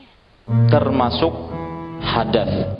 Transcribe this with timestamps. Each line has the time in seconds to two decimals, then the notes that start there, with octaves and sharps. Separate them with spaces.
0.47 A#2 A#3
0.78 F2
1.08 E2
1.49 E3
2.00 F#1
2.40 G2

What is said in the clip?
Termasuk hadas.